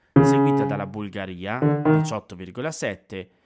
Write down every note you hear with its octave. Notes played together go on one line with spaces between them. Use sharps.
C#3
D3
D#3